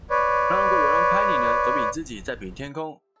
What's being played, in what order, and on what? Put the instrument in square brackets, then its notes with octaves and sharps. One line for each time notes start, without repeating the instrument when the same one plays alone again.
[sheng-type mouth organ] B4 C#5 D5